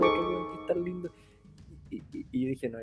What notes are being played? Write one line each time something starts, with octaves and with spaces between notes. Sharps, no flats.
D#4 G#4 A4 C5 C#6 D6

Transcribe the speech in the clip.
otro weón que está lindo. Y, dije, no,